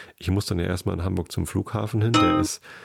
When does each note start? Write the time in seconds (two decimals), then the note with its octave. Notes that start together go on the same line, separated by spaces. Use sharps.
2.14 C4 D#4 D#6